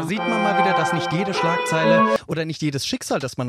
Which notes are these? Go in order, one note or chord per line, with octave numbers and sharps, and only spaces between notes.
F3 G5
B4
A3 C#5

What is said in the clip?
da sieht man mal wieder, dass nicht jede Schlagzeile oder nicht jedes Schicksal, das man